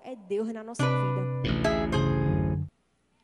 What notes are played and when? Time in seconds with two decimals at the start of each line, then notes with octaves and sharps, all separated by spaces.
0.79 C3 D4 B4
1.44 A1 D2 A2
1.64 G#4 E5
1.92 G2 C#3 G#4 C5
2.25 F#2 D3